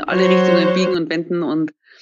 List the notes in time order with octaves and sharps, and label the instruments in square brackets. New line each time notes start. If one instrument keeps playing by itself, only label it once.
[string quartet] F#3 F#4 C5 C#5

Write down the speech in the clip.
alle Richtungen biegen und wenden und